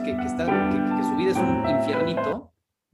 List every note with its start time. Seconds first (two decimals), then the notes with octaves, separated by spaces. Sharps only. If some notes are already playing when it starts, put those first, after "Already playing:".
Already playing: D3 G3 B3 D4 E5
0.19 F#5
0.48 D3 G3 B3 D4 G5
0.91 A5
1.35 A2 F#3 C4 G5
1.64 E5
1.93 B4
2.17 C5